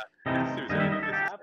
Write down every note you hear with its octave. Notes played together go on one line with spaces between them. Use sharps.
C3 E3 A3 C4 D#4 D#5
G2 D#3 G3 A#3 D#4 D#5
E5
D#5
A4
G4